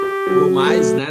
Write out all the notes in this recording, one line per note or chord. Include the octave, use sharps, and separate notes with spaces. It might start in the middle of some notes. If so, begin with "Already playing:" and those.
Already playing: G4
F#3
A3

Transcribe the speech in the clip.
go mais, né?